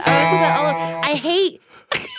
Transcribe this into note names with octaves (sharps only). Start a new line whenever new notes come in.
E3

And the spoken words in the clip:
I I'm upset all over. I hate